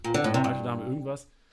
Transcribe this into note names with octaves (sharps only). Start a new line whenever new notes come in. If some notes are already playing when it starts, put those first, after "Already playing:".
A#2
D3
A2
C3
G2